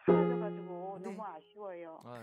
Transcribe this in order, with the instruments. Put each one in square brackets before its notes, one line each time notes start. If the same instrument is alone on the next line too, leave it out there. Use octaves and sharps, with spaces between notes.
[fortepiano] F3 G#4